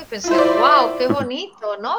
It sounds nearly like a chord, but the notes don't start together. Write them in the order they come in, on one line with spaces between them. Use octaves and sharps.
F4 E4 C5 E5 D5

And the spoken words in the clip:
Y pensé, wow, qué bonito, ¿no?